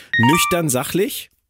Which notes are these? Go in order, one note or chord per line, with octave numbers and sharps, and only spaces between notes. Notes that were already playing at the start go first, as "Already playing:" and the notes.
A#6
A#5
D6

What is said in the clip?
nüchtern sachlich,